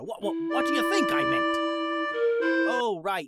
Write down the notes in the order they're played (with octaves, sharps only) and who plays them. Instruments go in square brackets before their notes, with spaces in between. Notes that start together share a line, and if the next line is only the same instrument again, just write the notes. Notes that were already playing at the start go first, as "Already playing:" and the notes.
[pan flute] E4
[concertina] D5
[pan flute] A#4
[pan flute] E4 [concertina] C5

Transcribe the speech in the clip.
What, what, what do you think I meant? Oh, right.